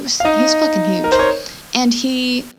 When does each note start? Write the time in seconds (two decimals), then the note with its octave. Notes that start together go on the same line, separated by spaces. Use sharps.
0.20 F5
0.25 D#4 D#5
1.04 A#4
1.12 C5
1.19 C#5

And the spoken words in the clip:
was he's fucking huge. And he